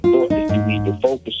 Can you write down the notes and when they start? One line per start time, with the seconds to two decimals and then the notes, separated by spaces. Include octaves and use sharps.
0.04 F4
0.30 D#4
0.49 G#2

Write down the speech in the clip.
thought that you need to focus